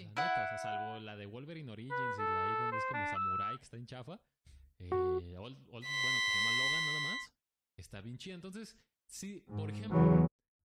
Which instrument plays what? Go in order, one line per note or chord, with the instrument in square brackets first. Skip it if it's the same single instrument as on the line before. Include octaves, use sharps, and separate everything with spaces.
[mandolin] E4 F#5
[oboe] B4
A4
C5
D4
E6
[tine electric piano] F#4
[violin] C6 B6
[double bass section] G#2
E2 C#3 E3 F#3